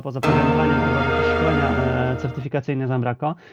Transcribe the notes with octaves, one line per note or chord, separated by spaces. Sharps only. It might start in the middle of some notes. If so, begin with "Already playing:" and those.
E2 C3 D#3 A#3 D#4 F5